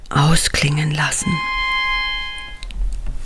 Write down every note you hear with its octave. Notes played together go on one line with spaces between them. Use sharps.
G#5 C6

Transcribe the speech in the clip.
ausklingen lassen?